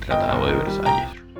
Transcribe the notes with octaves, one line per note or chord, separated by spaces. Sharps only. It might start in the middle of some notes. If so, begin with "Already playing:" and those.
G1 D#5 G5
G1
D#3
G3
C2 G5 A#5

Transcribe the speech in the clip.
Tratado de Versalles.